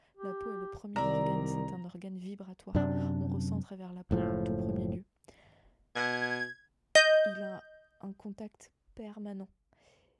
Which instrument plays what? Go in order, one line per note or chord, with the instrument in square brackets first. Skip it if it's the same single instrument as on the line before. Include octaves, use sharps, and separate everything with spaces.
[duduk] G4
[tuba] C2 [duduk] D#3 [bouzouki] D5 E5 [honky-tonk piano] A#5
[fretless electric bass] F#2 C3 D4
F#1 A2 F3
[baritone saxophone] B2 [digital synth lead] G#6
[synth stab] D#5 G6